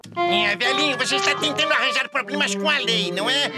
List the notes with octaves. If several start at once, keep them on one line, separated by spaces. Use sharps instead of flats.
F4
G4
G4
D5